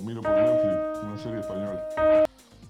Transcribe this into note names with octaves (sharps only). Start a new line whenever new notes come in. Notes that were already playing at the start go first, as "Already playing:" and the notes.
D#4
D#4